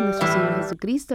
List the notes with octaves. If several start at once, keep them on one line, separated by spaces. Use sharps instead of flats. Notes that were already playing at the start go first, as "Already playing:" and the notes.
Already playing: G3
A2 E3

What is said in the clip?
nuestro Señor Jesucristo.